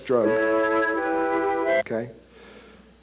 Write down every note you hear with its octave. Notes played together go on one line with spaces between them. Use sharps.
E4 A4 C#5
E4 G4 B4
C5 E5